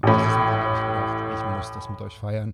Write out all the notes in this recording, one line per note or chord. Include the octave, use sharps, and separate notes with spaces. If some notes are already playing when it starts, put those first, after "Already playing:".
A1 A2